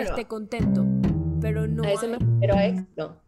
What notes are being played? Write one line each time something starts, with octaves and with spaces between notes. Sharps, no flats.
C3 G3
E2 D#3
A#2
F#3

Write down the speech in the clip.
esté contento. Pero no. A eso me refiero a éxito.